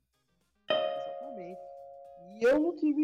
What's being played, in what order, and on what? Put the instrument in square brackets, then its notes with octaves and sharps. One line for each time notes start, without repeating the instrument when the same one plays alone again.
[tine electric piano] C#5 F5 [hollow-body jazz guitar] D#5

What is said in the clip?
Exatamente. E eu não tive